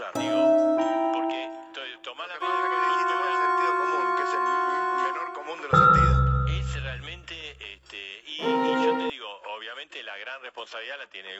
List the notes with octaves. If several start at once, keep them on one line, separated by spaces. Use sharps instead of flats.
C#4 D#4 E5
E4 G5 A#5
F4 F#4 C#6
D#3 F#3 B4 D#6 E6
C2
C4 A#4